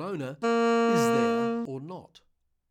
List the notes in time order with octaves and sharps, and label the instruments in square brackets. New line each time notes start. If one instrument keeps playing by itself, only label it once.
[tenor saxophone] A#3